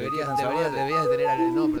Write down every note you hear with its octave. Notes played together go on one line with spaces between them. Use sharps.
D#6
G#5
A#5
G#5
D#6
B4
A5
E4
D#4